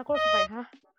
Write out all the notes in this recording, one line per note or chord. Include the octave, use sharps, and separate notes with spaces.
D#5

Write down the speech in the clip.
Aku langsung kayak, hah,